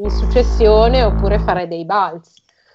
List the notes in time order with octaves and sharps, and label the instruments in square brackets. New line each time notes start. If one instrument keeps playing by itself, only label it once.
[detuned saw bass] A1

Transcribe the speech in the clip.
in successione, oppure fare dei balzi.